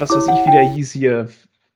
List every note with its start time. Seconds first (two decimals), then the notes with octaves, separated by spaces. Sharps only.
0.10 E4 G4 C#5 D6
0.28 F#5
0.47 G5